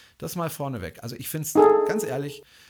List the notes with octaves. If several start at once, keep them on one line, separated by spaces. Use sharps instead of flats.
D#4 G#4 A4